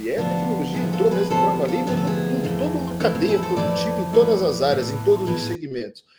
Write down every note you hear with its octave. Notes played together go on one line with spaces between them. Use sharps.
D2 C3 F3 B3 D4 F4
D2 C3 F3 B3 E4 G#4
F4 A4
C5
G#4 B4
D2 C3 F3 B3 A4 C5
F4 A4
D2 C3 F3 B3 G#4
A4
E4 G#4
F2 E3 A3
F2 E3 A3 C4 E4
C4
E4 G#4
A4 C5
F2 E3 A3 B4 D5
F2 E3 A3 B4 D5
A2 E3 B3
A2 E3 B3 G#4 B4